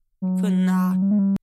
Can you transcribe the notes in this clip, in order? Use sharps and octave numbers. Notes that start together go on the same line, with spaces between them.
F#3
G3
G#3
G3